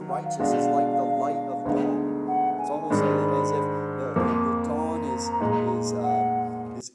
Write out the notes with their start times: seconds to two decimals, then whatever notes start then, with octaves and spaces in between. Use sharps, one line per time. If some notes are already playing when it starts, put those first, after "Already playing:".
Already playing: D#3 F#3
0.09 F#5
0.25 F5
0.39 B2 G#3 D4 F#4 F5
1.65 D2 D3 G#3 B3 D#4
2.27 F#5
2.58 G#5
2.90 G#2 D#3 G#3 D4 B5
4.15 F2 F3 A#3 D6
4.78 A#5
5.41 A#2 G#3 D#4
6.03 F#5